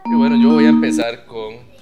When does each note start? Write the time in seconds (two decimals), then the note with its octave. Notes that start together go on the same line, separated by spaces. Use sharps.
0.05 A#3
0.28 A#3
0.50 D#4
0.73 D#4